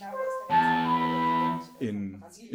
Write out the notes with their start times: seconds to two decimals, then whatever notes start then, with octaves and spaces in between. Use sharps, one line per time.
0.12 C5
0.50 E2 A5
0.84 B5